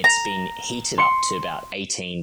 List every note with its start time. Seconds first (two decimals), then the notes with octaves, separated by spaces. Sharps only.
0.04 A#5
0.98 C6 C#7